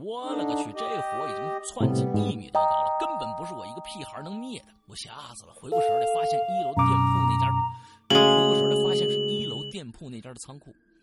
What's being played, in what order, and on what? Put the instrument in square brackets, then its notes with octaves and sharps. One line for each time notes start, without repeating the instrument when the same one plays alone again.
[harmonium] D3 D4 D#4
G4 D#5
[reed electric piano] A2 C3 [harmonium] G3 B3
[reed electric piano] G#2
[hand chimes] D#5 G5 A#5 D#6
[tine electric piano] A4 [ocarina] F5
[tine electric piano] F#2 B2 D6 [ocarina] A#5
[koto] C#3 G#3 [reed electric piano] A3 F#4 G#4 [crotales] F#7